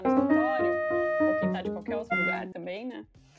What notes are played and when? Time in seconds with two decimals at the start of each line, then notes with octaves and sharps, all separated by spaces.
0.05 C4
0.17 C#4
0.30 D#4 D#5
0.59 F4
0.90 F4
1.20 D#4
1.42 F#3
1.65 G#3
1.88 A#3
2.11 F#3 F5